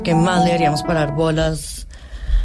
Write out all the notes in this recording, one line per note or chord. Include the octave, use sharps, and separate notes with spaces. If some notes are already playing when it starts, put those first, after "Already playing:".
Already playing: F#3 A3
F#3 G5
D#3 F#5
E4 F#5
E4